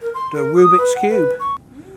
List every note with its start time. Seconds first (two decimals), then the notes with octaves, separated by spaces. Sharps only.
0.02 A#4
0.14 C6
0.34 A#4
0.56 D#6
0.78 B4
0.95 F#5
1.09 B4
1.40 C#6